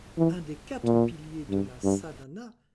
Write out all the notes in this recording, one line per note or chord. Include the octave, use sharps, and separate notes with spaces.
E3
A#2
G2
G2